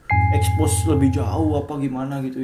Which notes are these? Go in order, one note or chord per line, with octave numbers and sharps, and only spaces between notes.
F2 G#2 G#5 C7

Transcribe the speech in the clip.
expose lebih jauh apa gimana gitu.